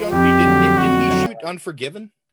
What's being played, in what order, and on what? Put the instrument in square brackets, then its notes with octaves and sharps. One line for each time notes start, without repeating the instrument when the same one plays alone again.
[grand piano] F2 [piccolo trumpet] G4
[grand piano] D3 F#3 A3
[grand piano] F2 [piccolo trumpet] F#4
[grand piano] D3 F#3